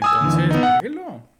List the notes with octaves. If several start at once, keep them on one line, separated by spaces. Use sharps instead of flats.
G#5 D#6 E6
D#2 D3 E3
B3 D#4
F#5